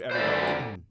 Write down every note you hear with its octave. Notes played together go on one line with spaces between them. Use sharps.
D4 A4 C5 D5